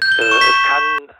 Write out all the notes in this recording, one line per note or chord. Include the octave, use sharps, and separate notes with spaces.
G6
G7
E7
C#6
B6